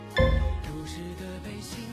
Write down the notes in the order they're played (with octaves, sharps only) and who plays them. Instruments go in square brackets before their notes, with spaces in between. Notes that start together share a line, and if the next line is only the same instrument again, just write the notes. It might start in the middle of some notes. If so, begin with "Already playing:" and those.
[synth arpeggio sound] A1 D#2 C5 C6 A6